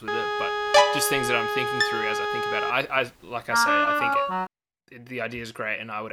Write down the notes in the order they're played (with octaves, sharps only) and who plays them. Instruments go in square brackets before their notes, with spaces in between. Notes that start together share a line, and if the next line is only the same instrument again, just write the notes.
[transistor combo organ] G#4
[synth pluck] D5 G#5 B5
A6
[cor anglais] A#3
D4
D4
C#4
C#5
F#3